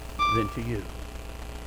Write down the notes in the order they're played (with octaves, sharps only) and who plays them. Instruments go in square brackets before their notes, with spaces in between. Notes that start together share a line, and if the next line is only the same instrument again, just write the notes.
[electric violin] D6